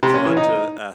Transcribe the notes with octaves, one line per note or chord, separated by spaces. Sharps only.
C3
C#4
E3
D#4